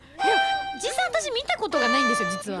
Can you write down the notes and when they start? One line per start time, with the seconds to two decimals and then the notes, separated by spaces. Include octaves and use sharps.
0.20 G5
1.73 D5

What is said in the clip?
でも実際私見たことがないんですよ実は。